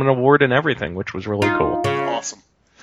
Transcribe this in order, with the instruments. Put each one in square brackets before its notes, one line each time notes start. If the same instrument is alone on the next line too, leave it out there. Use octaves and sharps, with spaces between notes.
[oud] D#4 [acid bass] F4
[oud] C#3